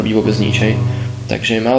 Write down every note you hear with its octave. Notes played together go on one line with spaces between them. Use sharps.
G2 B2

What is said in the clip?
robiť vôbec nič, hej. Takže malo